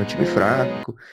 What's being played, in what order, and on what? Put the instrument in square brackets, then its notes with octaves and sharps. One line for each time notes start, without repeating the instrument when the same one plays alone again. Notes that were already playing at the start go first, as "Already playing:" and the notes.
Already playing: [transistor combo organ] B2 G#3 D#4
[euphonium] F3
F#3